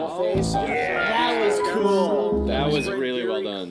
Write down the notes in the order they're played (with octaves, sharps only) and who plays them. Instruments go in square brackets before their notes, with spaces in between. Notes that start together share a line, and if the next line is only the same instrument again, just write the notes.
[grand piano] A1
G5
F#5
F6
E4
G#4
B5
G3
G#3
C#2
D#3
D#7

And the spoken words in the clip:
skull face. Oh, That was That's, cool. That my was friend really well done.